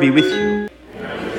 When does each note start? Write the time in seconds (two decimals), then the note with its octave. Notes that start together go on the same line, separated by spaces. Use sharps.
0.18 F#4
0.31 G#3 G#4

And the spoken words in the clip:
be with you.